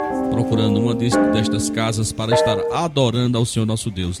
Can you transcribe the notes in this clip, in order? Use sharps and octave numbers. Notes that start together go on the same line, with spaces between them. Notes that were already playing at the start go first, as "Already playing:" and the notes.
Already playing: D#4 G4 D5 F#5
C4
A#3
A3 D4 G4 C5 D#5
A#4 D#5 A5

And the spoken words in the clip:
procurando uma destas casas para estar adorando ao Senhor nosso Deus.